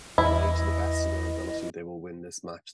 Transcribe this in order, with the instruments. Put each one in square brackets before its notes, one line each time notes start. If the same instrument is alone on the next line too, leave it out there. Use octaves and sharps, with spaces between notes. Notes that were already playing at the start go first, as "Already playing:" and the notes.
[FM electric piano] E2 [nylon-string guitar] E3 [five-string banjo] E4 [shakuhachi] D#5